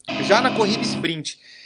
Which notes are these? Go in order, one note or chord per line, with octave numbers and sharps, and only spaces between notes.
C#3 G#3 C4 D#4 F4 E5